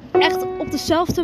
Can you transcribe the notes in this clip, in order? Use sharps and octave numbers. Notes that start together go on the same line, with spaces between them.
F#4